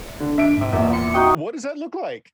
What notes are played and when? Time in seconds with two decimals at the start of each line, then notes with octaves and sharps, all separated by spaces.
0.20 D3
0.38 D4 E5 D7
0.57 G#2
0.73 E2 A#2 E5
0.93 C6 C#7
1.14 D#4 F#4 D#5 G5